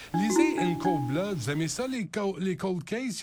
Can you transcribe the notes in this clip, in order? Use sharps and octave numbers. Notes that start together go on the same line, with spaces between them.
D4
F#4
E4
D4
D4